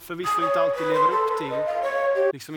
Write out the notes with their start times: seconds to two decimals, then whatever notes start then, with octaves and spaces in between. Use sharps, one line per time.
0.25 D#6
0.41 C#5
0.75 B4
0.94 C6
1.10 A4
1.29 B4
1.50 D#5
1.66 F5
1.82 C#5
2.15 G4